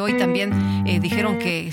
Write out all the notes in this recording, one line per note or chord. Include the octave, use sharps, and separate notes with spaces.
B3
G2
A#3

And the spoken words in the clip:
hoy también eh, dijeron que